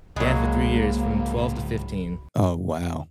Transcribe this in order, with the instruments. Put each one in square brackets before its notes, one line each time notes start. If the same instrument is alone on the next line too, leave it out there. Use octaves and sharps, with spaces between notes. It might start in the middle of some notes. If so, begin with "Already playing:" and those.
[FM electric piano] C2 B5 [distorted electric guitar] G#2 C#3 [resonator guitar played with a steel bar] F#3 G#3 [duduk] A#3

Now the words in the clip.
yeah, for three years, from twelve to fifteen. Oh, wow.